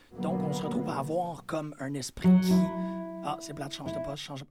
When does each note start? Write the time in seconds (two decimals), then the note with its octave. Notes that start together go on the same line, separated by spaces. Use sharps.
0.11 B2 D3 F#3 A#3 B3
2.24 F#3
2.51 E4
3.86 E4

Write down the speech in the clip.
Donc, on se retrouve à avoir comme un esprit qui ah, c'est plate, change de poste, change.